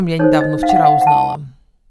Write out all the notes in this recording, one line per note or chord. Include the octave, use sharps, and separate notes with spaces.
D#4 A4 C5 C#5
D#5
F5
F#5
F5
F#5
F#5
A5